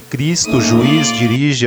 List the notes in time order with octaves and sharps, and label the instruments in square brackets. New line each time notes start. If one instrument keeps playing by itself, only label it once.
[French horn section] C#3 A3 D#4 [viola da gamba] A#3 [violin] D#6
[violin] F4 D5